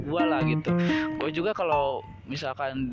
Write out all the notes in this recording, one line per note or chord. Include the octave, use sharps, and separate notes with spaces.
D#4
D#3
F3
D#4
A5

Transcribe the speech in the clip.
gue lah gitu. Gue juga kalau misalkan